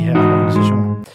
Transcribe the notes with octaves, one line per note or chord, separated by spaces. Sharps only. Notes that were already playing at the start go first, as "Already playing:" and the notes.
Already playing: E3
G#2 D#4 F#4
G#2 G#3